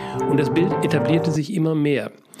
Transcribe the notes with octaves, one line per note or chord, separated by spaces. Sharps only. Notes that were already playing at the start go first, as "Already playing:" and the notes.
Already playing: C2
C3
A4
A#3
A4
D#3
A1 A4 C5
A2
A#4 D5
A1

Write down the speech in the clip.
Und das Bild etablierte sich immer mehr.